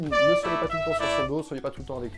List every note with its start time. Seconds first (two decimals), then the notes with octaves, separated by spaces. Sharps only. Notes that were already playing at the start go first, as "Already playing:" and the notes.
0.12 D5
0.42 A3 E4 D5
0.70 E5
0.99 A3 E4 D5